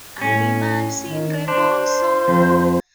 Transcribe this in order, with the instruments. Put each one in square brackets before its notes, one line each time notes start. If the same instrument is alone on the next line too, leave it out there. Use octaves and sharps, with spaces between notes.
[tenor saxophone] A2 [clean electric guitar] C#4
[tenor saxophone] D#3
[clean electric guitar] D4 [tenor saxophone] C5
[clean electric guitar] F2